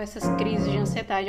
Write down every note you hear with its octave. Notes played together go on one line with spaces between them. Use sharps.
G#2 F3 A#3 C#4 F4
C#2 C#3 F3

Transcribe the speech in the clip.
essas crises de ansiedade.